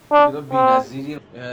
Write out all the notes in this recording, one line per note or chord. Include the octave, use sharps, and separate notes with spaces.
D4
C4